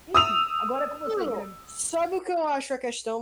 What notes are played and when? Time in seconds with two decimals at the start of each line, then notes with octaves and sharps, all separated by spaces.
0.14 D#6 E6 F7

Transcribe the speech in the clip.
Enfim, agora é com você, Guilherme. sabe o que eu acho a questão?